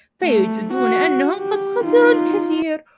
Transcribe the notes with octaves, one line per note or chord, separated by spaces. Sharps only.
A3
F#4
G4
D#4 F4